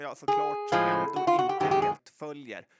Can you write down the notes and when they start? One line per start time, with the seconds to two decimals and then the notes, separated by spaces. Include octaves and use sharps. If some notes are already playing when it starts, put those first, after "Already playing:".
0.28 G#4
0.72 A2 F3 G#3
1.16 F#4
1.27 F4
1.39 F#4
1.49 G4
1.60 F#2 D#3 G#3 G4
1.71 G4
1.82 G#4